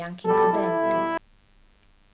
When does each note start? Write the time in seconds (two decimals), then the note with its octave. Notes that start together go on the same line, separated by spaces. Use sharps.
0.25 B2 G3 A4
0.54 E4
0.83 B2 G3